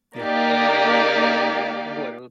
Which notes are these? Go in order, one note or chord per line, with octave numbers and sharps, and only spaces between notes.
A#3 D#4 G4 D5 F5